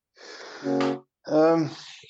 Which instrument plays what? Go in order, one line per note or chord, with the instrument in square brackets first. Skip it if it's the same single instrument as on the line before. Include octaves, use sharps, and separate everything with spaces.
[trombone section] C#3 A#3 C#4 F#4